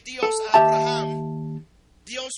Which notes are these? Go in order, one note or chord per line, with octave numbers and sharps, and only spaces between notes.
A4
D#2 G4 E5 A5